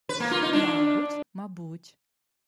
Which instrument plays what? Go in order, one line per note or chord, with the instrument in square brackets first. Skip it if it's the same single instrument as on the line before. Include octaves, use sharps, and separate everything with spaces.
[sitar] B4
A#3
F4
D#4
D4